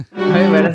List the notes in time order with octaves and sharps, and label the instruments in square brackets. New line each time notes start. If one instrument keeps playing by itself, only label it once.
[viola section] G3 D4 F#4